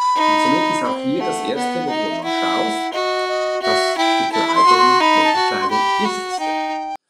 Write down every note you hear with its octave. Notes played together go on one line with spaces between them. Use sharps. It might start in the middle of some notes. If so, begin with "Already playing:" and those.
Already playing: B5
D#4
C4
A3 F#5
B3 F#5
D#4
D#5
E5
E4 F#5
F#4 D#5
D#5
F#4 E5
E4 G5
E4 A5
B5
C6
F#4
C6
D#4 B5
A5
F#4
C6
G4 B5
F#4
F#5
D#4 G5